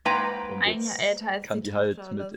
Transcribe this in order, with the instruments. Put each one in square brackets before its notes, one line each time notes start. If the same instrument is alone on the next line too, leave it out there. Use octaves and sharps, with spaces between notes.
[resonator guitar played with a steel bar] G#2 A#3 B4 G5 A#5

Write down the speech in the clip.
Und Ein Jahr älter als kann die die halt mit so.